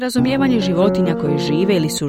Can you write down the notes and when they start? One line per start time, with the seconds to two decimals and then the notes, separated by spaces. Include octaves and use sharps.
0.17 C#2
0.38 F#3
0.61 C#4
0.82 F#3
1.04 A#3
1.25 F3
1.47 A#3
1.69 F3